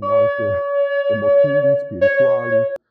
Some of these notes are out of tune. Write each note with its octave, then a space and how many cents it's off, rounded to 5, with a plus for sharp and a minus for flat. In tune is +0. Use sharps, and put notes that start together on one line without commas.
C#5 +40
C#5 -5